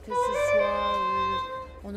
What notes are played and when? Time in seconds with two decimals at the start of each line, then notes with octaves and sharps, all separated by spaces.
0.11 B4
0.23 C5
0.35 D5
0.48 D5
0.60 C5